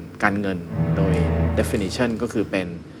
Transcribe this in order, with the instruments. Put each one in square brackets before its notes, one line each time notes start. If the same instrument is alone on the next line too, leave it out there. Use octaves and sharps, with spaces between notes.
[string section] E2 A#2 D#3 A3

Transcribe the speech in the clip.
การเงินโดย definition ก็คือเป็น